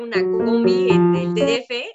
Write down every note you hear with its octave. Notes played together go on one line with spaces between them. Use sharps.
F#3
A#3
F#3
F3
F3
C#4